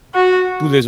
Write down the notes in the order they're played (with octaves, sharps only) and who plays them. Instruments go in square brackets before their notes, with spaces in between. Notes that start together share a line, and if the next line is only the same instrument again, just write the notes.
[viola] F#4